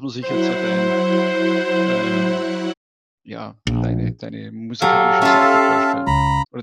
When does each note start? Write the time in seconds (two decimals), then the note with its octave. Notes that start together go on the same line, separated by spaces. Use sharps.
0.24 F#3 E4 C5 F#5
3.67 A#1
4.82 F#3 G4 A4 F5
5.22 C#4 F4 E5 A5
6.07 C#2 A#5 B5